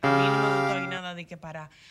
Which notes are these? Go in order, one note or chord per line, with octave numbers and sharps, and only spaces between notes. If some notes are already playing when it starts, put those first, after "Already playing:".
C#3 G4 F5